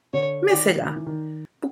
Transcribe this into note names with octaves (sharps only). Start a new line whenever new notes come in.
D3 C#5
D#3 D5
D#3
E3
D#3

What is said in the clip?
Mesela bu